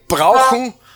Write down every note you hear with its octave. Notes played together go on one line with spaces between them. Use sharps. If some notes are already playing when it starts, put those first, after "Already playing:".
C4